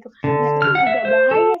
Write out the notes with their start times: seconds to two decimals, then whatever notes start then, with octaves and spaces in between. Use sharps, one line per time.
0.24 D3
0.62 F6
0.75 F#5
0.87 E5
1.05 C5
1.31 A4